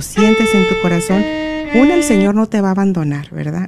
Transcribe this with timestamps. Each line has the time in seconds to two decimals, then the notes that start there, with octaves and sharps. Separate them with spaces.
0.16 A4
1.09 D#4
1.68 D4